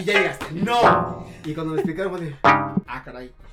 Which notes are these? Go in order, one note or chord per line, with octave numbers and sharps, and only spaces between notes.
G4 G#4 C5 D#5 E5 G#5
E2 G2 A#2 F3 F#3
G2 C#3 G3 G#3 D#4 G4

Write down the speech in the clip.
y ya llegaste. No. Sí. Y cuando me explicaron, de, ah, caray.